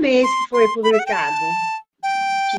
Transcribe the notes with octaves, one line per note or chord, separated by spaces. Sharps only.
C6
C6
B5
E5
F#5
G5
A5
G5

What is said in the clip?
mês que foi publicado. Que